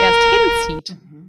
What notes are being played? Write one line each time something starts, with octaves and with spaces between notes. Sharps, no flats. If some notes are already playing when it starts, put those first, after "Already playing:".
Already playing: A#4